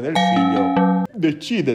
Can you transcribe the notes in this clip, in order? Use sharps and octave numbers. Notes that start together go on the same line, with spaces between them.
F#3 F5 G#5
C#4
C#4
F#3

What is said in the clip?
del figlio, decide